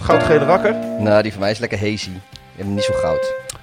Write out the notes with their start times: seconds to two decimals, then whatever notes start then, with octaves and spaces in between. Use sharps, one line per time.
0.10 A#2 D4 C#5 E5 F5
2.78 C5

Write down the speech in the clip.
Goudgele rakker? Nou, die van mij is lekker hazy. En niet zo goud.